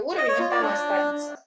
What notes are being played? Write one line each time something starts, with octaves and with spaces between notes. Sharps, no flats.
D#5
C#5
F4
D5
D4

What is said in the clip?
уровень, он там и останется.